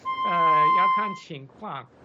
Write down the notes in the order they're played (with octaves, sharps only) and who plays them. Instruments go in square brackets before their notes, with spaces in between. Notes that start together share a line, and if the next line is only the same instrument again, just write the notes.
[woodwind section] C6